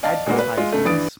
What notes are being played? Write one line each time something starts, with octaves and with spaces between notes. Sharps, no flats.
D5 D#5 F5 A5
A#2 G#3 A#3 B3 F#4
B4
G#3 F4
C#2 A3
G2 E3 D5 D#6 A6 D7